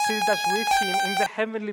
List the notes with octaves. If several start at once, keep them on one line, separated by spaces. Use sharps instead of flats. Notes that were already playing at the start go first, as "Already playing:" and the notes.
Already playing: G#5
G5